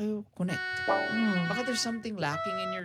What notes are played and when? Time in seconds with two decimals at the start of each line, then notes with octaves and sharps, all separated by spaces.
0.49 F#4
0.88 A2 G3 D4
2.32 E5